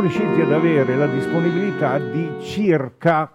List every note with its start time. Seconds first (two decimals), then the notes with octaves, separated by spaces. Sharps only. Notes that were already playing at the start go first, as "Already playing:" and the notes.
Already playing: D#3 F4
0.15 F#3 A#3 D#4 G4
0.55 D#3 F#4
0.95 F#3 A#3 D#4 G4
1.35 C#3
1.74 F#3 A3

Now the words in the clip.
riusciti ad avere la disponibilità di circa